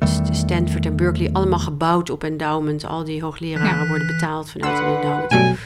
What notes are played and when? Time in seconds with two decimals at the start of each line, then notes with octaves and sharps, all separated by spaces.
0.02 E2 D#3 G3 A3
3.56 E3 F#6 B6
4.63 D3 B4 F#5 C6 E6
5.31 G2 B2 F#3 A3 G#5 D7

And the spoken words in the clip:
St- Stanford en Berkeley allemaal gebouwd op endowment. Al die hoogleraren Ja. worden betaald vanuit een endowment.